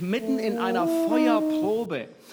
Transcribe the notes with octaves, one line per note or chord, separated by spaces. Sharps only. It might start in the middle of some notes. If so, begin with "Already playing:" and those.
A3
A#3
E4
D#4
D#4